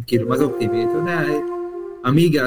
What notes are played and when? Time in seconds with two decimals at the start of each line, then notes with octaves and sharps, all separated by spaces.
0.13 C5
0.24 A#4
0.38 G4
0.49 F4
1.72 G4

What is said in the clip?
כאילו, מה זה אופטימי? אתה יודע, עמיגה,